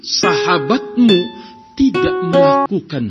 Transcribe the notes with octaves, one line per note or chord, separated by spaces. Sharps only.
G#4
A5
F#4
C#4